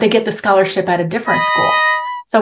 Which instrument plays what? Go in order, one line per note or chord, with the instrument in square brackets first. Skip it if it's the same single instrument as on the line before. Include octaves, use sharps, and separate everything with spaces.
[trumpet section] D#5 [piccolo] B5